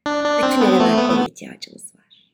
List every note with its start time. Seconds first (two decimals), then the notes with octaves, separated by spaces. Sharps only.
0.06 D4
0.25 D4
0.43 C4
0.61 B3
0.80 A3
0.98 B3
1.10 B3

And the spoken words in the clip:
Bütün elementlere ihtiyacımız var.